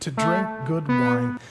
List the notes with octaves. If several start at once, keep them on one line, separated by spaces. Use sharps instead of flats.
A3
B3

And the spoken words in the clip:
to drink good wine,